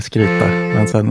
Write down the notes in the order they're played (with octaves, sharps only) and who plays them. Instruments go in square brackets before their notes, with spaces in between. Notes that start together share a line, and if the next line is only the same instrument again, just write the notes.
[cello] F3 A4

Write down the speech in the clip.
skryta, men sen